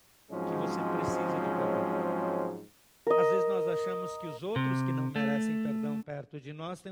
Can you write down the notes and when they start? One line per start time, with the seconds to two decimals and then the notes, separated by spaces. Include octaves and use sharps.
0.31 G#2 F3 F#3 G#3 C4 C#4
3.07 A#4 D#5
4.56 C3
5.16 A3